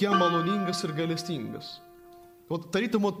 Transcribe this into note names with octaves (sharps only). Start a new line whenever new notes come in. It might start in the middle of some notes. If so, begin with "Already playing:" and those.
F4 D6 G6 F#7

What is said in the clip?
jam maloningas ir galestingas. O tarytum,